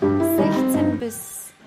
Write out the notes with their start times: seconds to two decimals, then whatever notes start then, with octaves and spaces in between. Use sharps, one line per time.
0.02 G2 G4
0.20 E4
0.38 D#3 G3 D#4
0.56 C4
0.74 G2 D#4